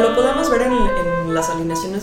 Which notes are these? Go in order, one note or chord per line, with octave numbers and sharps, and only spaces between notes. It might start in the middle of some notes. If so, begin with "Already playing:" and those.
Already playing: D4
D5
C5
B4
C5
C5
A4
B4
B4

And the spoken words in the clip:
lo podemos ver en, las alineaciones